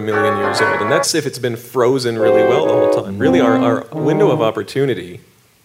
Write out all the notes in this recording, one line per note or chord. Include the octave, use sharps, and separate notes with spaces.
C#4 F#4 G4 A4
G#5
D3 C4 D4 F4
E4 A#4 B4 C#5
E3 C#5
C#4
F2 A3 F#4 G4 C5
D#4 F#4 G#4 B4 C#5
B2 C4
D3 D#3